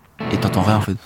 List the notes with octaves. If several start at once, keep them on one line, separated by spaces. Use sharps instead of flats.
E2 B2 A3
G2 D3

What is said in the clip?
et t'entends rien en fait.